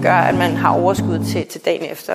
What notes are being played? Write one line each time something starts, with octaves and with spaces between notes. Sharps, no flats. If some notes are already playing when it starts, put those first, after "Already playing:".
Already playing: C3 F3 A#3 D4
A2 F3 A#3 C#4
G#2 F3 A3 C#4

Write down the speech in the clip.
gør, at man har overskud til, til dagen efter.